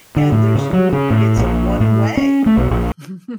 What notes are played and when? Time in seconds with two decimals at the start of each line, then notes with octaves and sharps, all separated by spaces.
0.16 D3
0.32 A2
0.55 C#3
0.73 F#3
0.93 C#3
1.10 A2
1.37 A#1
1.80 A2
2.17 C#4
2.46 A3
2.57 B1
2.71 A#1